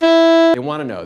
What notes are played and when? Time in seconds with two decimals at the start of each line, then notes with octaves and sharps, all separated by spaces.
0.03 E4